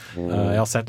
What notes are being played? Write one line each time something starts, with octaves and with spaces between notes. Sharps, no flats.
F2